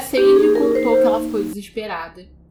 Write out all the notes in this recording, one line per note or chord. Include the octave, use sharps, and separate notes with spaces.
A#3 D#4 G4
G#4
A#4
C5